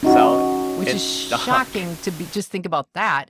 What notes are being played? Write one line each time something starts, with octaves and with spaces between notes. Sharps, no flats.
C#4 D#4 F#4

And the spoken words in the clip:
So which is stuck. shocking to be just think about that.